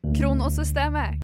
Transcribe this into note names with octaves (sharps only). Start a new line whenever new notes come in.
D2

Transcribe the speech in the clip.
Kronosystemet.